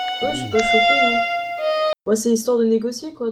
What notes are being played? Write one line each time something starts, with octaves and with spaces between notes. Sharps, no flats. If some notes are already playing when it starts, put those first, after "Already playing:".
Already playing: F#5
F5
D#5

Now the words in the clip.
Ouais, je suis pas choquée là. Ouais, c'est histoire de négocier quoi.